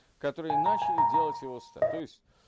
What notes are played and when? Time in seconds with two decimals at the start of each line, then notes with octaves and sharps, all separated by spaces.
0.50 G#5
0.66 A#5
0.82 G#5
0.98 A#5
1.14 A#5
1.82 D#5